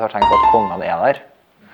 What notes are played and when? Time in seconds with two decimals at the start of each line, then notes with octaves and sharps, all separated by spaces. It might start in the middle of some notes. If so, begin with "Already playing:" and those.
0.22 A#5
0.32 C6
0.43 A5